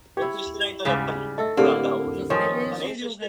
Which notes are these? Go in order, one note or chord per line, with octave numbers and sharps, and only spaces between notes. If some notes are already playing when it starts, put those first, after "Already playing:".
E4 G4 C#5
G#2 C#3 G3
A3 A4 D#5 E5
A2 D3 A#3 C4 D4 G4 A4 D5
D#3 F3 C4 C#4 C#5 D#6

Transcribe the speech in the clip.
練習してないとやっぱり不安が多いんそうですね、練まあ、習練習して。